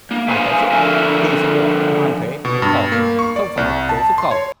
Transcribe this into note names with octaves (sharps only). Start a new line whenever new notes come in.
A#3
B4 C5 F5 G#5 A#5
D3 F3 A#4 E5
B2
G2
A#3
C#6
D5
C2
A5
C6
C#5